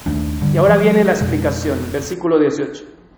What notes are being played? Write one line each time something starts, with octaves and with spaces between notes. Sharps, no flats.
D#2 D#3 A3 D4
G2 D3 G3
E3 F#3
F2 B2 G#3